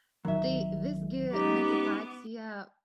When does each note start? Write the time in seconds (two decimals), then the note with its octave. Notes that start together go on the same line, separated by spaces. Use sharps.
0.25 A#1 D#3 F#3 E5
1.32 G#3 B3 C#4 D#4 G4 D6